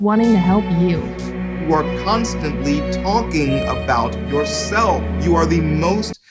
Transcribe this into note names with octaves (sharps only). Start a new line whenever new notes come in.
B1 B2 F#3 A4
B4
C#5
D#2 C#3 F#3 A3 D#5
D#5